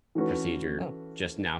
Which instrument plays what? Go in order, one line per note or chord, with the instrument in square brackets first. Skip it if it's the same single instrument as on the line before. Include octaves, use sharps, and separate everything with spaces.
[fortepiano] E3 A3 C#4 F#4 B4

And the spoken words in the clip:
procedure oh. just now.